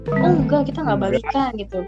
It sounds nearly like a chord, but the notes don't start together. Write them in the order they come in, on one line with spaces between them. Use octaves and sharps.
D3 G3 C4 D#3 A3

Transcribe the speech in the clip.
oh enggak kita nggak balikan gitu.